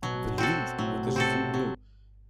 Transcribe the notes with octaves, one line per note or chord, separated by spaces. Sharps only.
B2 F#3
C4 F#4 A4
A2 F#3
C3
B2 C4 F#4 A4
C3 F#3